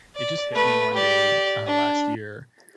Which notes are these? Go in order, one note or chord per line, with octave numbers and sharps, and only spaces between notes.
D5
A3 B4
G4 D5
D4